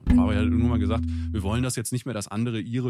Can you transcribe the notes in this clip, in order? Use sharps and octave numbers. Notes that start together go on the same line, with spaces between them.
E2 B3